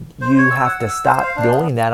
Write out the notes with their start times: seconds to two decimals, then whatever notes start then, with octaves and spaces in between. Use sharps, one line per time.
0.21 C5
0.38 C#5
0.51 E6
0.65 F#5
0.81 E6
1.05 C5
1.22 F5
1.36 D4
1.52 B3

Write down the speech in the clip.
you have to stop doing that.